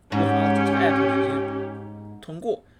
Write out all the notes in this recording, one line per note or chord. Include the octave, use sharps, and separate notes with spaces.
G#2 C#4 G4